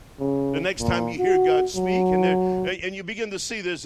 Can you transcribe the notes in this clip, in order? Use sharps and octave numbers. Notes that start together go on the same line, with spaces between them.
C#3
A#2
F#4
F#3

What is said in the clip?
The next time you hear God speak, and, there, and you begin to see there's